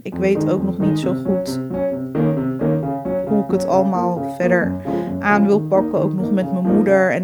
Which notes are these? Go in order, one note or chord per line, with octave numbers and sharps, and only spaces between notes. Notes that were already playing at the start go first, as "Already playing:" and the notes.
F2
D#3 G#3 D#4
F2
D#3 G#3 D#4
C3
F#3 C#4
C3
F#3 C#4
C3
D#3 A#3 C#4
C3
D#3 A#3 C#4
C#3
F#3 C#4
C#3
F#3
C#4
C#3
F3 A#3
C#3
F3 A#3
F#2
C#3 F3 G#3
F#2
C#3 F3 G#3
D#3
A#3 D#4
D#3
A#3 D#4
C#3
F3 A#3 D#4
C#3